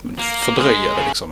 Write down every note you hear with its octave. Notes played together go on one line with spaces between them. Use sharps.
A#3
G#3
C#3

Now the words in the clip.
fördröja det liksom?